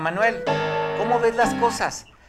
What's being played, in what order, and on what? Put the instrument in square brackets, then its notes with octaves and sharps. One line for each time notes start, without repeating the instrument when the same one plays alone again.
[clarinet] B4
[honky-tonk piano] G#1 C#5 A5 [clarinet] A#4
[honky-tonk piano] G2 C4 G#6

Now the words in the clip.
Manuel, ¿cómo ves las cosas?